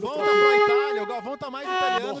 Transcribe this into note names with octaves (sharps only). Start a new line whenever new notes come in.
G#4
F#4